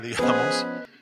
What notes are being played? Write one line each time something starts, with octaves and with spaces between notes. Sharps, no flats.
F3 B3 C#4 G#4 B4 C5 D#5